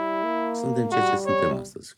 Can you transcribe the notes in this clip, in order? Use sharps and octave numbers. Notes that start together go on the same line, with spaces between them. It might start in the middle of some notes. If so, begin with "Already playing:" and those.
Already playing: G3 E4
A#3
G3 F#4
C#5